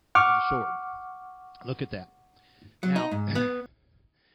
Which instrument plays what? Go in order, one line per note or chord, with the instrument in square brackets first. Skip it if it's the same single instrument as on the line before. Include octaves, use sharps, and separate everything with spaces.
[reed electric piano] F#5 C#6 D6 F6
[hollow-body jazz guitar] F#3
D#4
G#2
B3